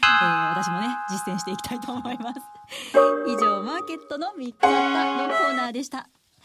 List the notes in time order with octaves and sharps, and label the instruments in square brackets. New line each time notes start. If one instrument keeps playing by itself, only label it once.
[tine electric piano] G#5 C6 D#6 E6 F#6 G6
[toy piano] D4 G4 A#4 C#5 C#6 D#6
G#4 D#6
[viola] C#4 [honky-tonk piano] G#4 F#5 C6
[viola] E5